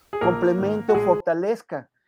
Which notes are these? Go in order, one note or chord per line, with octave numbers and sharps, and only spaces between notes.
G#4
A#1 A#3 A#4
G#2 D#3
F#4
A#1 G#3 G#4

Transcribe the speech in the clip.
complemente o fortalezca